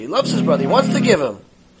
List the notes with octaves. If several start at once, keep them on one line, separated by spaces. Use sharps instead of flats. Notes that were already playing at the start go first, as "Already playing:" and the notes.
C#3 F3 G#3 B3
F5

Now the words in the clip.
He loves his brother. He wants to give him.